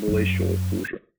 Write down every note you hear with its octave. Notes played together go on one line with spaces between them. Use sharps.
F#2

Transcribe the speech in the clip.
было еще хуже.